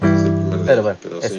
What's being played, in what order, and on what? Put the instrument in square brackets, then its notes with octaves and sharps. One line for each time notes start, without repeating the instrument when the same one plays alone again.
[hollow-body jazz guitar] G2 E3 G3 E4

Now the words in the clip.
Ese es el primer día. Pero bueno, pero es sí.